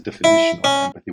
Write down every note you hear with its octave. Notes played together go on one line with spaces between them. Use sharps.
E4
C#4